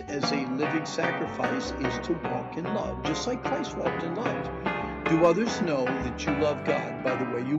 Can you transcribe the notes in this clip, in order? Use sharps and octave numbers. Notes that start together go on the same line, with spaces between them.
E3 G3 A#3 C#4
C#3 F#3 B3 D#4 G4
C#3 F#3 B3 D#4 G4
C2 A#2 F#3 B3 D#4
C2 A#2 F#3 B3 D#4
C2 B2 F#3
C2 B2 F#3
D3 F3 G#3
D3 F3 G#3
F2 C#3 E3 G#3 B3
F2 C#3 E3 G#3 B3
F3 A3 D4 F4 G#4
F3 A3 D4 F4 G#4
F2 C3 E3 G#3 B3
F2 C3 E3 G#3 B3
G2 E3 G3 B3 E4
G2 E3 G3 B3 E4
A#2 G3 C4 D#4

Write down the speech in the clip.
as a living sacrifice is to walk in love, just like Christ walked in love. Do others know that you love God by the way you